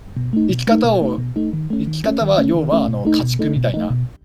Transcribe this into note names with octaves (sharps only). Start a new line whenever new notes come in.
B2
A3 D#4
B2
A3 D#4
B2
A3 D#4
B2
A3 D#4
D#3
A3 C#4
D#3
A3 C#4
D#3
A3 C#4
D#3
A3 C#4
B2
A3 D#4
B2
A3 D#4
B2
A3 D#4
B2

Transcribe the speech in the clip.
生き方を、生き方は要はあの家畜みたいな